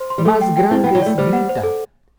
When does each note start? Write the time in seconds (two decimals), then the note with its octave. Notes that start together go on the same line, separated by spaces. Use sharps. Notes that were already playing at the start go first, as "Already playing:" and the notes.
Already playing: C5 C6
0.10 C6
0.18 G3
0.25 A3 A4
0.41 G5
0.57 G5
0.71 C4 E4
0.84 B3
0.87 G5
0.95 F#3
1.02 A3 D5
1.18 G3 C5
1.33 F#5
1.49 C5
1.63 A4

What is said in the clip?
más grandes, grita,